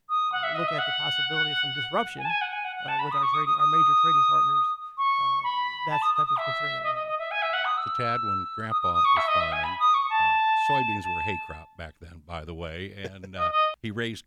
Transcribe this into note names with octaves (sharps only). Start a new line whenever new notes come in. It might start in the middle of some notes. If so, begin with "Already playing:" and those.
D#6
F#5
E5
D#5
E5
F#5
G#5
A5
G#5
F#5
G#5
F#5
F#5
A5
B5
D#6
C#6
D#6
D#6
D#6
C#6
B5
A5
D#6
D#6
D#6
E5
D#5
D#5
D#5
E5
G#5
E5
F#5
D#6
E6
D#6
D#6
D#6
C#6
E5
D#5
E5
G#5
B5
D#6
C#6
A5
A5
D#5
D#5